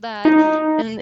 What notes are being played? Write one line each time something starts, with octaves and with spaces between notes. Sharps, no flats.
D#4